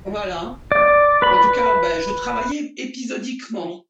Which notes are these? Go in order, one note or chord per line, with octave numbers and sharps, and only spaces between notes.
D5
B4 B5